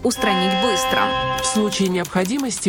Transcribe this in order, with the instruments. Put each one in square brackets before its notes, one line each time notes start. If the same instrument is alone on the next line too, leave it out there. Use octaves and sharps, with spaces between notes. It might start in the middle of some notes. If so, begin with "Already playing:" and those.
[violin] C4 G#6